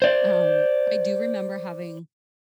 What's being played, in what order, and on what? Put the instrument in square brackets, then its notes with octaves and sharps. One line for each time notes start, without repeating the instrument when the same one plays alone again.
[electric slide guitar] C5 D5